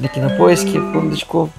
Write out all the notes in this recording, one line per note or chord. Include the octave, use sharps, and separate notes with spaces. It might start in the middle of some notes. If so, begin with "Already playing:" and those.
C4 D5
G3
C5
C4
G4
G3
C4 F4
G3 D#4